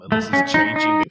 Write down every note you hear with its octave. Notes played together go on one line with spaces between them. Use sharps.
A3
C#4
D#4
D#4